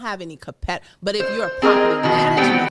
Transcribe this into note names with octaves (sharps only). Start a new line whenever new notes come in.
C5
C4 G#4 A#4 D#5
B2 D#3 F#4
G3 B3 C4 G4 F#5 G5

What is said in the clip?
have any compet, but if you're a property management